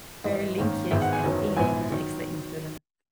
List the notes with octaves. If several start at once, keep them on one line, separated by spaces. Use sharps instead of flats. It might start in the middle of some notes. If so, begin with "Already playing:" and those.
G#1 G#2 E3 D#5
G#2 D#3 A#3 C#4
G#1 G#2 D#3 G#3 B3 E5
F#5
G#5
F#1 E2 D#3 F#3 C#4
A#1 G#2 E3 B3 G#5
D#3 F#3